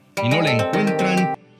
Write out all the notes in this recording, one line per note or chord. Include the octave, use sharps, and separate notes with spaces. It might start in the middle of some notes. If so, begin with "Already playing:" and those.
G3
G#3
A4
C4
D#3
G4
C4
G4